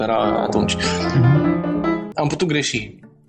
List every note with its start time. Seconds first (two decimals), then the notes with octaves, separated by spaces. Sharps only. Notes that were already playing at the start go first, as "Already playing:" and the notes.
0.23 G#3 E4
0.53 F2
0.84 F2 A4
1.00 E4
1.04 F4
1.13 E3
1.24 F4
1.35 D4
1.44 F3 E4
1.64 D4
1.75 G#3
1.84 E4